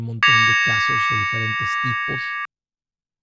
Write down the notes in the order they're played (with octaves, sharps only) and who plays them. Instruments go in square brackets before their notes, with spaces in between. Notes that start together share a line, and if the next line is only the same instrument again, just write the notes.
[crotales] D6 G#6 A#6 B6 C#7 F7